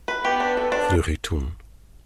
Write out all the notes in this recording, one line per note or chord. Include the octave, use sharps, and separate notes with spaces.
B4
B3 G4
D4
A4
D4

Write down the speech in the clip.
vroeg ik toen.